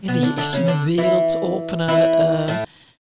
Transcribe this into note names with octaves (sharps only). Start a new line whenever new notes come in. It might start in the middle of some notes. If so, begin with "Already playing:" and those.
B2 B3
D3 D4
D3 D4
C#3 C#4
D3 D4
E3 E4
E3 E4
A2 A3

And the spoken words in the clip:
Die echt zo'n wereld openen. Uh,